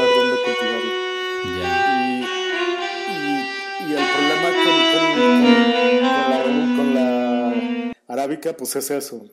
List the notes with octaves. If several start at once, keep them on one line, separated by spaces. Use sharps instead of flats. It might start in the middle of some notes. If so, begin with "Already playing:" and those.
Already playing: B4
F#4
G4
F#4
F4
G4
F#4
E4
B3
A#3
B3
C4
B3
A#3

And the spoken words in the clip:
a haber dónde cultivarla. Ya. Y, y, y, el problema con, con, con, con la robu, con la arábica, pues es eso.